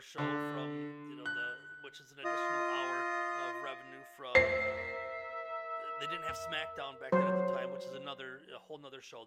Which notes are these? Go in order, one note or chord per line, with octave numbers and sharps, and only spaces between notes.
D3
F#6
F4 D#5 D#6
A#4 C5 E5 C7
F#3 C5